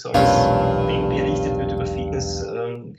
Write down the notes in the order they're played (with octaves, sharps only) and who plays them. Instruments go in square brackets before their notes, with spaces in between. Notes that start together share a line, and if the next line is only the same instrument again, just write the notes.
[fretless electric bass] E1 B1 E2 [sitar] G2 [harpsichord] A#2 G#3 C#4 [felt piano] F5